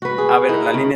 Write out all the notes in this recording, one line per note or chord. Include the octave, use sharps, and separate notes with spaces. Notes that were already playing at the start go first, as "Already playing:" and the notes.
F#4 B4
G#4
D#4 E4 A#4
C#3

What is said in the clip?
A ver, la línea